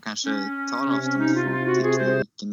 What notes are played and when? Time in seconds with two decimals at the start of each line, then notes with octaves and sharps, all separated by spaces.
0.24 C#4
0.87 C3 C#4
1.03 C#4
1.19 D#4
1.35 F4
1.51 F4
1.67 F#4
1.83 G#4
1.99 C5